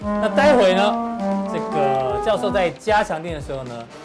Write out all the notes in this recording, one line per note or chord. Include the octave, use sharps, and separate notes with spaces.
G#3
G3
B3
A#3
G3
A3
G4
G#4
B3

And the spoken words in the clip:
那待会呢，这个教授在加强店的时候呢，